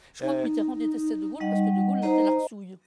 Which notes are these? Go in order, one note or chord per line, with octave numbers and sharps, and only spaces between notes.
D#4
G3 D#5 F#5
D#4 C5 D#5 A#5